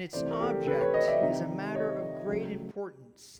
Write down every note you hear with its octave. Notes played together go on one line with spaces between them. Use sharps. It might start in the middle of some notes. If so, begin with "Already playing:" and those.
C3 E3 A3 C5 D5
A#4
G4 A4
A4 B4
B4 C#5
C#5 D#5
D5 E5
C3 D#3 G3
C#5 D#5
C#3 F#3 A3